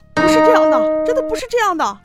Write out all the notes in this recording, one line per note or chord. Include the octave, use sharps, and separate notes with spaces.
D#4